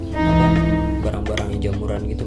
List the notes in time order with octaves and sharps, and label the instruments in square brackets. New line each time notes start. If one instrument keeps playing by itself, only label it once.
[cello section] G#2 E3 D#4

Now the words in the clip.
apa barang-barangnya jamuran gitu.